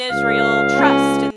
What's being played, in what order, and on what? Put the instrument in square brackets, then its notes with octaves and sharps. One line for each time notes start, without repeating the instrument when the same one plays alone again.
[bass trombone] C#2 [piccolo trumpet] F5
[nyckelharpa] C#4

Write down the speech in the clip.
Israel trusts and